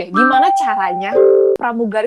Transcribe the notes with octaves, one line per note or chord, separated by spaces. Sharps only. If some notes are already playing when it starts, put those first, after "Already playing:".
D4 D6 E6 G6
G5
G4 A4 C5 D5